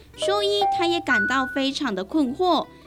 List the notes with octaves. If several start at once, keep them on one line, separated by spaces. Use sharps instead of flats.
D#5
G5
F#6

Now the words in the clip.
修一他也感到非常的困惑，